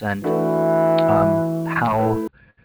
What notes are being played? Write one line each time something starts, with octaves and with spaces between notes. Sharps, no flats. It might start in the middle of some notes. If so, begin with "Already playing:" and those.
E3 A3 D4 F#4 B4
A3 E4 B4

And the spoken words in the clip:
and um, how